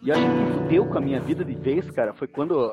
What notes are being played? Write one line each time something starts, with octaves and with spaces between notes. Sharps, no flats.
F2 A#2 D3 F#3 B3 E4